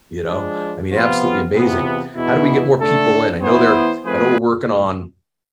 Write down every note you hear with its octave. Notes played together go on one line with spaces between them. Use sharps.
F3 G#3 D4
C3 F3 B3 F4
E2 C3 E3 B3 F4
E2 B2 B3 E4
D3 A3 D4 A4
E3 B3 E4 G#4 C5
F3 A3 C4 G#4 B4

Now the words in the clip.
You know, I mean, absolutely amazing. How do we get more people in? I know they're. I know we're working on